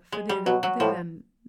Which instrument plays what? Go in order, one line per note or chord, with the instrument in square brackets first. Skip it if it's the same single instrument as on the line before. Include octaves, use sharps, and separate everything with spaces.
[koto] G#3
G3
[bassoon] B2 [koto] F#3
[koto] F#3
[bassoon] A2 [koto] F3